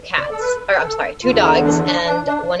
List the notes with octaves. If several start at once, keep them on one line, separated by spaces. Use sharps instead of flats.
D5
A4
B4
A4
E2 D3 F4
E4
D4
D4
D4
D4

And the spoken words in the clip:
cats or i'm sorry two dogs and one